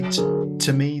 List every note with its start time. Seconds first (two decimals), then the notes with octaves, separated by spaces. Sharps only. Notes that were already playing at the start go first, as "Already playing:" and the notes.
Already playing: F#3
0.18 D3 G#4 A#4